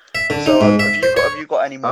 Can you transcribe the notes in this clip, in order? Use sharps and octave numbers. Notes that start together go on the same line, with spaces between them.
E5
D3
D#4
G#2
E5
C5
C#5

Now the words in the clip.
So um, have you got have you got any more?